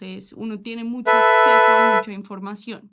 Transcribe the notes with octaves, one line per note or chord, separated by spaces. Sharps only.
A4 B4 E5